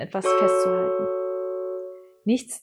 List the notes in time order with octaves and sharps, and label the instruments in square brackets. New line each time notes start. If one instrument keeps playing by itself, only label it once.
[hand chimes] F#4 A4 C#5 C#6 E6